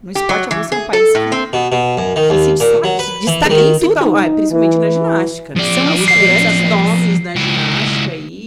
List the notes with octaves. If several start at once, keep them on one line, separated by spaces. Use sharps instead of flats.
G4
F#3
E3
G#4
A4
A2
C4
B2
B2
F#2
D#3
D#2
A#2
F#3
B4
E3
D#3
D#4
E3
F3 D5
C7
C#2 E4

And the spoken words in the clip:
No esporte, a Rússia é um país que, que se destaca em tudo. é, principalmente na ginástica, né? São Ah, Os grandes atletas. nomes da ginástica